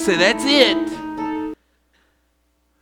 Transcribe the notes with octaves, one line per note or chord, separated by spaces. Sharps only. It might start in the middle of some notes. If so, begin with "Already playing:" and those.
Already playing: D#4 E4
A3
G#4
D#4
D#4
D#4 A4